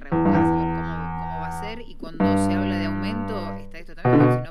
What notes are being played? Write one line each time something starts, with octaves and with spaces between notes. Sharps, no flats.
E2
G2
E2
G2
B2
D3
B2